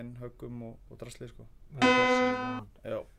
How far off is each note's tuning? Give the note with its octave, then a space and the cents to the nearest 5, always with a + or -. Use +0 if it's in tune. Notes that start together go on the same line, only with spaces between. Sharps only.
B3 +35 B4 +5